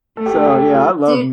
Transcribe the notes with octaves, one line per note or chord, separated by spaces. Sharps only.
A3 A4
G4
A4
G4
F4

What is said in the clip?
So yeah, I love Dude.